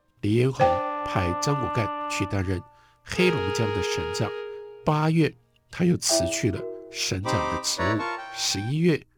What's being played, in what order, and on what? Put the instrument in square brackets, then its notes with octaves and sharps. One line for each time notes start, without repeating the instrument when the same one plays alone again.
[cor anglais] D4 [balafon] C5 G5
[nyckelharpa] G#4 A#4
[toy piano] E4 G#4 C#5 E5 G5 D6
F#4 A#4
[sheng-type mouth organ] C4 D#4 G4 C5 B5 D6
E4 B4 C#5 D5 A#5
F4 A#4 A5 C#6
G5
G5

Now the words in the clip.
黎元洪派张果干去担任黑龙江的省长，八月他又辞去了省长的职务，十一月